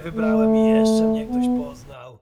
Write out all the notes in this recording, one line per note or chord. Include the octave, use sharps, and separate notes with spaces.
A3
B3